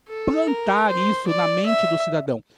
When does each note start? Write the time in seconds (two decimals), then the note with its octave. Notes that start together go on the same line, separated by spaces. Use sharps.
0.08 A4
0.47 A#4
0.87 C5
1.27 D5
1.66 E5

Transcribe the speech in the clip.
plantar isso na mente do cidadão.